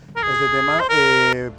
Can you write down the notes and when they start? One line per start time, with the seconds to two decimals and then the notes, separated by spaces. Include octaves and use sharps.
0.16 A#4
0.23 G#4
0.80 C5
0.89 A#4